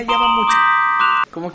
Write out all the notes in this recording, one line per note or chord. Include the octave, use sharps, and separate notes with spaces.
A#5 C6 D#6 D7 E7 G7
F#7
D6 D#6 G6 A#6 B6
C6 D6 F#6 E7 F7